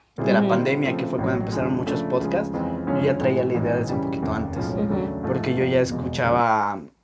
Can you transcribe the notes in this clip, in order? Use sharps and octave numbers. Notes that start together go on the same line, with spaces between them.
A#2 G3 C4 E4 G#4
D#3 G3 C4 F4
C#3 F3 A3 C4
A1 A2 F#3
F#2 D3 F3 G#3
C#3 F3 A3 D4
C#2 C#3 F3 G#3
F2 C#3 E3 G#3 C4
F#2 D3 F3 G#3 C#4
A2 E3 G#3
A1 G#2 E3 G#3
F#2 C#3 E3 G3
F1 D#2 C#3
B1 A2 F3 G#3 C#4
D#2 C#3 F#3 A3 D4
G#2 F3 A3
G1 F2 C3 F3
F1 E2 B2 G#3
C#3 F3 G#3 C#4